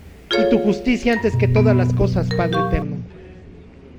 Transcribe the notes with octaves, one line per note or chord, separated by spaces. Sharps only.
F4 G#4 A4 C#5 F5
F#2 A#6
B3
A#4
G4 F5 C#6